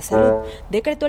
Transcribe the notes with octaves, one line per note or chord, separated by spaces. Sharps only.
A2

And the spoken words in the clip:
Salud decretó